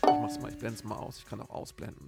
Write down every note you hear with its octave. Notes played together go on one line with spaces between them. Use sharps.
D4 F#5